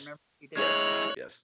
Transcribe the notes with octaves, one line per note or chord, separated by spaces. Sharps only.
G#3 E4 C#5 F6 F#6